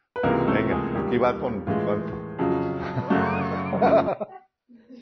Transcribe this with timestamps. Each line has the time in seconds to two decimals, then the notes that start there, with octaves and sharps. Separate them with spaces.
0.16 B4
0.23 C#2 C3 E3 G#3 A#3 A#4
0.48 A3 A4
0.71 G#3 G#4
0.95 D#2 D#3 G3 G4
1.67 A2 E3 G#3 F4
2.39 F2 C#3 F#3
3.10 F#2 C#3 F#3 A3 F#4
3.82 F#2 C#3 F3 A3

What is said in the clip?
Venga, aquí va con cuánto.